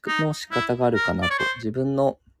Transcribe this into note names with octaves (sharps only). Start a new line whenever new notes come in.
D#4
E4
A#4
D5
C#5
C5